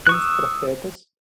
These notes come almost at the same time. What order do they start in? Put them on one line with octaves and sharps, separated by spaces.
F#6 C#6 D#6 E6